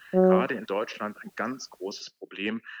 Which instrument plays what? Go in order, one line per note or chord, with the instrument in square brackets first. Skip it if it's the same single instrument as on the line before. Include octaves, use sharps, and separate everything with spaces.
[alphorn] F#3